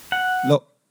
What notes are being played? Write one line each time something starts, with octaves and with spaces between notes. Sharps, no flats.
F#5